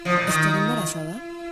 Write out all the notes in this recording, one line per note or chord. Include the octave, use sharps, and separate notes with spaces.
F3
A#2
D#3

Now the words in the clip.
¿Estaré embarazada?